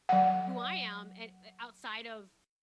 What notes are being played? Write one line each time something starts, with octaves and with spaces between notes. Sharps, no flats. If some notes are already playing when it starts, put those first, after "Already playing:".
F#3 F#5